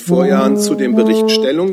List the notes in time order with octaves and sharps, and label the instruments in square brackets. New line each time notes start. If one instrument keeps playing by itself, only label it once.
[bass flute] F3
F#3
G3
G#3
A3